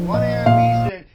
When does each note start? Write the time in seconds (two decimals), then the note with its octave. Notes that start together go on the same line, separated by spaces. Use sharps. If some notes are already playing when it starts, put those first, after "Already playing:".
Already playing: F3
0.13 A#2 D#5
0.46 A#2 F5